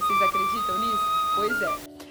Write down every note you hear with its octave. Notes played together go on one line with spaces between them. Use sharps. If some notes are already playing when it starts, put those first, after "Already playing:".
D#6
D6
D6
D#6
F6
D6